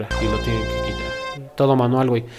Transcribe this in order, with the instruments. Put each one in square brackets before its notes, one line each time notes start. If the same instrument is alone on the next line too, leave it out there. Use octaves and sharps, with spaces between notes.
[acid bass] A#1 [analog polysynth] C5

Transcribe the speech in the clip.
y lo tienen que quitar. Todo manual, güey.